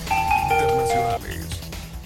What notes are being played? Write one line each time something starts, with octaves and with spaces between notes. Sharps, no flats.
G5 A5
G#5
A#4 G5
F5